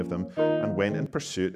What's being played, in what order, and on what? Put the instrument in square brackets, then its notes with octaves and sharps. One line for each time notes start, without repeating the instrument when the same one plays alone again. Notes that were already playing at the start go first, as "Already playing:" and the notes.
Already playing: [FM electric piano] F3 A#3 C#4
[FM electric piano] D#3 A#3 F4 A#4 [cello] D#4
[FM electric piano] D#3 G#3 C4